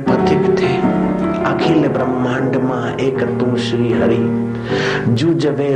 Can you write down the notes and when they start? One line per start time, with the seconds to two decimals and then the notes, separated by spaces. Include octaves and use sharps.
0.06 D#3 F#3 A3 G4
0.19 F#4
0.25 G4
0.44 F#4
0.63 F4
0.83 D#3 F#3 A3 D#4
1.03 D4
1.22 E4
1.41 F4
1.60 D#3 G#3 B3 F#4
1.98 F4
2.38 D#3 G#3 B3
3.15 A#2 G3 A#3
3.92 A#2 G3 A#3 G4
4.68 D3 G3 B3